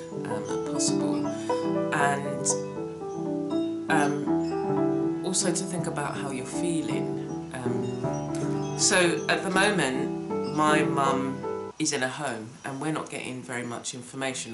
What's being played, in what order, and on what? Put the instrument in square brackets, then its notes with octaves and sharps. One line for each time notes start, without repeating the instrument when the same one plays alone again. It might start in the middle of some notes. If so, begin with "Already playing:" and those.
Already playing: [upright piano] E2 B4
D3 G3 A4
B4
E2 A4
D4
E4
D3 G3
D4
A2 E4
B4
E3 G3
D5
G2 B4
D5
D3 G3
B4
E2 A4
G4
E3 G3
D4
A2 E4
G3 D4
E2 E4
G4
G3
D3
E4
E2
E3 G3
D2
D3 G3
E2 D4
D3 G3 E4
E2
B2 G3
D2 D4
E4
D3 G3
G4
A2 G4
A4
G3
G4
E2 G4
E3 G3
G2 A4
E3 G3 A4
G2 B4
G3 A4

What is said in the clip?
um, possible. And um, also to think about how you're feeling. Um, so at the moment, my mum is in a home and we're not getting very much information.